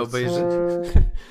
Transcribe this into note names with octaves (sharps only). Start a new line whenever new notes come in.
F3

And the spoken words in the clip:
obejrzeć?